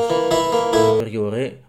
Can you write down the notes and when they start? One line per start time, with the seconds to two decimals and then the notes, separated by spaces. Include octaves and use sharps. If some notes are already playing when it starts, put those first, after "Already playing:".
Already playing: A#3
0.10 E3
0.31 E3 E4 E5
0.52 A#3
0.73 A2 E4 E5